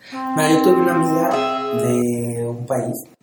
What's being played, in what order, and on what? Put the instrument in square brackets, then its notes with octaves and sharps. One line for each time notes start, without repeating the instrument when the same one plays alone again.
[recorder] C4
[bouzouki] G#4 E5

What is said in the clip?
Mira, yo tuve una amiga de un país